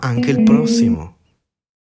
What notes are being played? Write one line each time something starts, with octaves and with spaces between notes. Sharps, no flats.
B3
A3
A#3